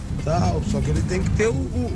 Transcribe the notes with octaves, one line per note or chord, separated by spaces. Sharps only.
F#1 F#2 C#3
G2 E3 G3 A#3
B1 B2 G#3
G#2 E3 A3 D4
G#1 G2 D3
F1 F2 C#3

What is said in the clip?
tal. Só que ele tem que ter o, o,